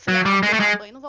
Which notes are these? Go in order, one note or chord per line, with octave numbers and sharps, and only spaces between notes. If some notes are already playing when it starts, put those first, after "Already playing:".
F#3
G3
G#3
A3
G#3